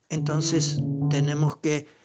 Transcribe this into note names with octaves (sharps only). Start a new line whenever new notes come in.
D3
E3
D3
C#3
D3